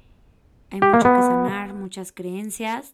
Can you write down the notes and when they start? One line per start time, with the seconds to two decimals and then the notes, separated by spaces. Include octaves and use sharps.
0.82 G4
0.94 A#3
1.05 B3